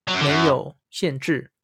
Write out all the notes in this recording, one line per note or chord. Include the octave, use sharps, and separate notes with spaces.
F#3
F#2
D3
F#2